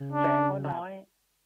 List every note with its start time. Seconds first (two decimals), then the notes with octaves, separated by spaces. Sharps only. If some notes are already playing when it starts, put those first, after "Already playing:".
Already playing: C#3
0.12 D4